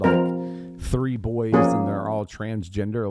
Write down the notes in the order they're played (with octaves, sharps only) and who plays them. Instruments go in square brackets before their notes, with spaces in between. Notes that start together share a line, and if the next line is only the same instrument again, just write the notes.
[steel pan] F3 C4 A#4
F3 A#3 C#4 G#4